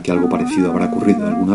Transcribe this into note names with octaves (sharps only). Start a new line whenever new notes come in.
C#4
B3
A#3
B3
D#4
C#4
B3
A#3
G#3
A#3